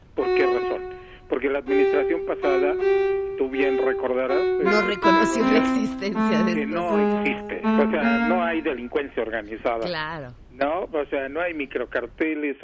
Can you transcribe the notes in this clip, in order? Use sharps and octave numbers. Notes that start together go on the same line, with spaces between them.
F#4
G4
F#4
G4
G4
F#4
F4
E4
C4
A3
G#3
A3
A#3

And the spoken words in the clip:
¿Por qué razón? Porque la administración pasada, si tú bien recordarás... No reconoció la existencia de Que no existe. O sea, no hay delincuencia organizada. Claro. No, o sea, no hay microcarteles